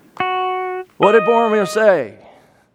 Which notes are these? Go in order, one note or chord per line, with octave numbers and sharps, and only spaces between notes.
F#4
D#5